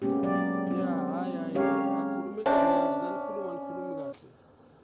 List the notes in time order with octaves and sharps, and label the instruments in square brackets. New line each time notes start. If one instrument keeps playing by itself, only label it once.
[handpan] G#3 A#3 B3 C#4 G4
F#3 G4 D5
F#3 C4
G#3 C#4 G4 A#4 C#5 F5
[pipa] C3 D4 [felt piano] C#4